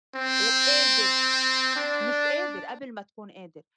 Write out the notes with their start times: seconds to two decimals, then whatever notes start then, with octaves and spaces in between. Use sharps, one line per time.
0.15 C4
1.76 D4